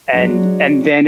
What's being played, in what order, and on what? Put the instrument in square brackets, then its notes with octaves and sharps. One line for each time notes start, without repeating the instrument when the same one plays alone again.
[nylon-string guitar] F#3 G#3 D4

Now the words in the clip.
And, and then